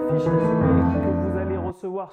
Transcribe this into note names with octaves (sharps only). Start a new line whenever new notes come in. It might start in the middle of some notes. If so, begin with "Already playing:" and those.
Already playing: B3 D#4
D#3
E3
A3
F2
A3
D4